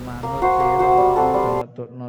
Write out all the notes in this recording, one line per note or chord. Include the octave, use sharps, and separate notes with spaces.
A#3
F#4 C5
A#3
F#4 C5
G3
C4 F#4 A4
G3